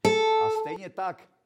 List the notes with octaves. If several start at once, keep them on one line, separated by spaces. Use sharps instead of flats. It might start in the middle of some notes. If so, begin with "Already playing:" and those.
A4